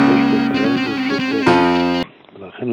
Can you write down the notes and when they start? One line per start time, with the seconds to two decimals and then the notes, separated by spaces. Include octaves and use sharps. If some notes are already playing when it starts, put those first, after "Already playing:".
Already playing: C#2 C#3 A#3
0.54 C4
0.65 C#4
0.76 C4
0.86 C#4
0.98 C4
1.09 C#4
1.19 C4
1.31 C#4
1.42 F2 F3 C4
1.53 C#4
1.64 C4